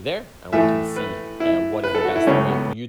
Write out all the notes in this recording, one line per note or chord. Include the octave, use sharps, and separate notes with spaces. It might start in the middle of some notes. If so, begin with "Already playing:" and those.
A2 E3 A3 E5
B4
E4
B4
A4
F#4
E4
C#2 C#3 F#3 A3 C#4
B3